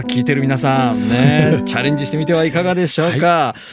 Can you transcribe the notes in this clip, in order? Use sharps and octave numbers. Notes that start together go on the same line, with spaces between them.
B3
E4
B3
B3
G3
D4
D4
C3